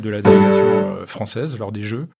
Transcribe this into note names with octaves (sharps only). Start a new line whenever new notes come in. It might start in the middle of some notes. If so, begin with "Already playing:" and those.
G2 A4